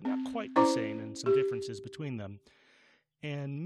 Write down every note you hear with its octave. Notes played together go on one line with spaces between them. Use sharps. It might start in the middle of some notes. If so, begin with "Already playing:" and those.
C4
C#4 E4 C5 D5 A#5 D6
G4